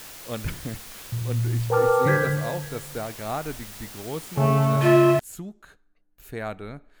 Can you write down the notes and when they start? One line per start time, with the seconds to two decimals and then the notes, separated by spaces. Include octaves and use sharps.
1.12 A#2
1.70 A#4 B4 G5 A5 D6 F6
2.06 D3 C5 G6 G#6 B6
4.37 C#3 A3
4.82 F4 E5